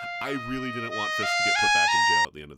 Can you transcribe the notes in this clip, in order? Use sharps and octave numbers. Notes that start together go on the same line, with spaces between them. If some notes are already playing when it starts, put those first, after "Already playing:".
Already playing: F5
D#5
D#5
F5
G#5
A#5